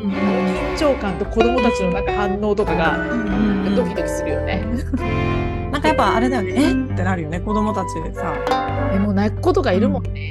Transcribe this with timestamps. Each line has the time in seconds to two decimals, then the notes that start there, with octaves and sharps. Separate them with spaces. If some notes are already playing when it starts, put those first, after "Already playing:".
0.10 C#4 D4 F4 F#4 C5
1.41 F4
1.58 B4
2.08 F#4
2.67 C2 F3 A4 G#5
2.85 D4 D#4 G#4 E5 F#6
3.30 C#3 B3 C4
3.80 A4
3.96 D#4 C5 D5
4.52 A3
5.00 G#2 D3 A3 C4 F4
5.87 C5
6.06 F#4
6.63 C4
6.90 G2
7.49 B5
8.15 B4 C#5 F5 A5
8.47 B3 C4 D4 F5
8.76 A3 C#4 C#5 D5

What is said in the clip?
うんあの緊張感と子供たちのなんか反応とかがうんうんうん。ドキドキするよね。なんかやっぱあれだよね。え？ってなるよね子供たちでさ。えもう泣く子とかいるもんね。